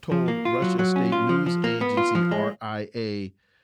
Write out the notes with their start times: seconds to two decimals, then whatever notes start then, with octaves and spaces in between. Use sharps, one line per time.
0.12 F3
0.28 A#3
0.45 F4
0.62 F#3
0.79 F#3
0.96 C#4
1.12 F4
1.29 F3
1.46 F3
1.64 A#3
1.81 B3
1.97 F4
2.15 F3
2.31 G#3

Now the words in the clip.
told Russia state news agency RIA